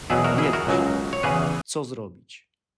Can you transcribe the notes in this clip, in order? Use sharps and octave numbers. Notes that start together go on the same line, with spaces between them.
E2 B2 F#3 E4 G#4
F#4 A#4
E4 G#4
F#4 A#4
C#2 C#3 F#3
C#5
E2 C#3 E3 G#4 B4